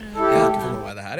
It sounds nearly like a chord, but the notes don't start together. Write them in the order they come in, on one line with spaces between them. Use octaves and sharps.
A4 E4 G4